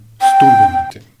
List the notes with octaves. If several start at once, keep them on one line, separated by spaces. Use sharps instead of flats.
G5